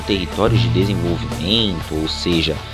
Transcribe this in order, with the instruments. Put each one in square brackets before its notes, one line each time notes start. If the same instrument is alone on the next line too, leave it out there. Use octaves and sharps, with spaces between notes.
[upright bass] A#2